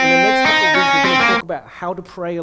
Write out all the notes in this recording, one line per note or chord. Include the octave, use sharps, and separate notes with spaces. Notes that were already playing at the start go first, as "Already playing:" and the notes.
Already playing: C4
D#4
C#4
C4
A#3